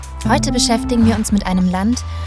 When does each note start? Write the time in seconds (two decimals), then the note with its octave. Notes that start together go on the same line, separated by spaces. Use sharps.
0.25 B2 A3
0.50 C4
1.03 F#2 G#3